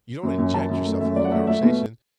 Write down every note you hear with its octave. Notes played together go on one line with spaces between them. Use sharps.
F#2
F#2
F#2 A5
F#2
A3
F#2 E5
F#3 D5
F#5
A3 E5
A3 E5
B2